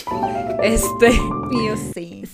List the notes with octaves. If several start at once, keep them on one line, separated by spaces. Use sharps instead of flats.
B5
B1 A2 G3 A5
G5
F5
E5
B1 A2 G3 D5
C6
E1 D2 D3 D6
C6
D6
D6
E1 D2 D3 C6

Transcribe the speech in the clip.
este. Yo sí.